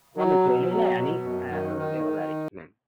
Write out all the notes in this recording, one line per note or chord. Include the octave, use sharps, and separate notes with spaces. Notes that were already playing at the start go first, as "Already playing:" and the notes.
F#3
B2
F#3
B2
F#2
D#3
D#3
D#3